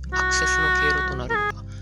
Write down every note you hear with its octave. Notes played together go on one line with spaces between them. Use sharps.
F#4
A#4
G#4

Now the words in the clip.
アクセスの経路となるのが